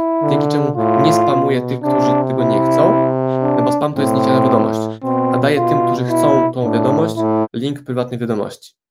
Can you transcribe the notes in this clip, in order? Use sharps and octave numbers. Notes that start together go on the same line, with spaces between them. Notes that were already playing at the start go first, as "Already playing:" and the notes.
Already playing: E4
D3
A2 F4
B2
C3 D4
E4
D4
A2 C4
B2 C4
B2 F4
E4
A2 D4
A2 E4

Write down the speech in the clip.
dzięki czemu nie spamuję tych, którzy tego nie chcą, no bo spam to jest niechciana wiadomość, a daję tym, którzy chcą tą wiadomość, link prywatnej wiadomości.